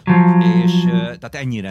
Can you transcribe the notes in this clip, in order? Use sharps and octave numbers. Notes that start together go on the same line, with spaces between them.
F3 F#3